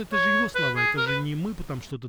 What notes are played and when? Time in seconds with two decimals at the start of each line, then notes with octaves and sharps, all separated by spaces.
0.13 C#5
0.55 B4
0.76 G#4
0.98 A#4
1.07 B4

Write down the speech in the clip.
это же его слова, это же не мы потом что-то